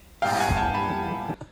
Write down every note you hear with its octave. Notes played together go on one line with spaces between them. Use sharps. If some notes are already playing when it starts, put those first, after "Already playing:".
A#2 G3 B3 E4 G4 F5 G5
F#5 G#5
G5 A5
A5 B5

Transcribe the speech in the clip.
ああ、もう、もう。